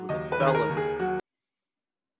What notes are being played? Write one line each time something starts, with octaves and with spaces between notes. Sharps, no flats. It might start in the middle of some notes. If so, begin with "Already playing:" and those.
Already playing: F#3
D#2 D#5
B4
D#3
G#4
A#4
D#2
G#4
F#3 F#4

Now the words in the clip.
with a felony.